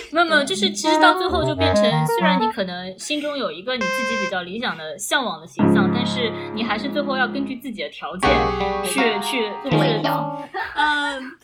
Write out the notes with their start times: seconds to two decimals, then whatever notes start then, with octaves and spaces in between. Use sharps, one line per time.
0.85 D#4
0.99 D#4
1.13 F#4
1.29 D#2
1.41 C3
1.56 F#2
1.73 G#3
1.91 D#3
2.08 A#4
2.21 F#3
2.39 A4
3.81 C5
5.59 G#2 C#3 F3
8.23 B1 C#3 G#3 A#3 G4 G#4 F#5 C#6
8.61 G3
8.98 F#4 F5 A#5
9.72 D#3 F3 G#3 C#4
10.04 C#4 D4